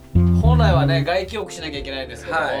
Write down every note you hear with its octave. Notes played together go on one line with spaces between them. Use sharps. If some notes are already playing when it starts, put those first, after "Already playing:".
F2 F3
D#2 D#3
C#3